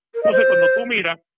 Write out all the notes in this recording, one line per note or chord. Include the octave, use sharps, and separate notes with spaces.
A#4
D#5
C5